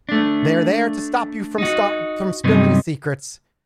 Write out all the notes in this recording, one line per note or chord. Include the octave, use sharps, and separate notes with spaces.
A3 D4
D#4 F#4
G2 C3 F#3 B3 D#4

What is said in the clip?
They're there to stop you from start from spilling secrets,